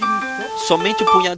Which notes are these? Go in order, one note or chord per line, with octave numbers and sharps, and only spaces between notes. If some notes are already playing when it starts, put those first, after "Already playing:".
C4 D6
C4
A4
A4
A4
A4
D6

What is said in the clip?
somente um punhado